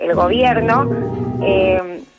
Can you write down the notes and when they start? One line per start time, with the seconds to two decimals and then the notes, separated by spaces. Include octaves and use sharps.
0.10 D#2 D#3 G#3 B3
0.56 B1 A#2 A#3 B3 B4
0.66 A#3 A#4
0.78 A#3 A#4
0.90 G#4
1.01 B1 B2 G#3 G4
1.23 G4
1.41 A#4
1.46 D#2 D#3 A#3 G#4
1.57 G#4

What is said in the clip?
el gobierno, eh,